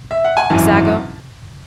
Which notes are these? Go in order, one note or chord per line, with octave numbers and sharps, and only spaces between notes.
E5
F#5
G#5
G#1 F#2 E3 A5